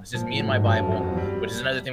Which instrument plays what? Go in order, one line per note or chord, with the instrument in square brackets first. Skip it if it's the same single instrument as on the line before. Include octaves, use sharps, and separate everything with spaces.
[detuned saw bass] A#2 [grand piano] F3
[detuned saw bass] A2
[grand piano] F#3
[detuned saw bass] G#2
[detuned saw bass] G2 [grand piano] F3
[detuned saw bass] F#2
[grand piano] F#3
[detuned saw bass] F2
E2
[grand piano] G3